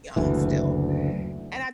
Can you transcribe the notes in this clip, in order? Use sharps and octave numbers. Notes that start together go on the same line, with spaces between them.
F#1 D2 E3